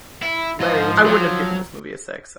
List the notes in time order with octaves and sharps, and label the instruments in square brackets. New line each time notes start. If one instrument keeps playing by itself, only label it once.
[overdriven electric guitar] E4
[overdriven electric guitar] G#2 D#5 [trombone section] F3
[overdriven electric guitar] F#3